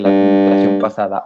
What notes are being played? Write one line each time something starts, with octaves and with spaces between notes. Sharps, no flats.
G2